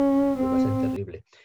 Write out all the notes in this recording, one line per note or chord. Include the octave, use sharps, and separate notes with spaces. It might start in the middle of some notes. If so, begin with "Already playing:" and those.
Already playing: C#4
C4